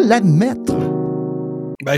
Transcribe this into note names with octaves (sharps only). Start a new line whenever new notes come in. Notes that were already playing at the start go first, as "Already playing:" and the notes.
Already playing: F#3 A#3 D#4 G4
C3 D#3 F#3